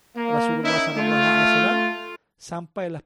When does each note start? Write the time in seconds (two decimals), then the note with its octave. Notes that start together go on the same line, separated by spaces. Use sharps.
0.16 A#3
0.64 C#4 D#4 E4
0.96 A3 F4